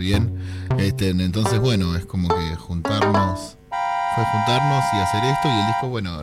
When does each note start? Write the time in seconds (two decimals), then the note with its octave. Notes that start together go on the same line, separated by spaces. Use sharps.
0.14 F#2
0.70 C3
1.45 G3
2.30 A4
2.85 C#4
3.01 G3 D#4
3.14 D4 E4
3.72 F5 G5 A#5 B5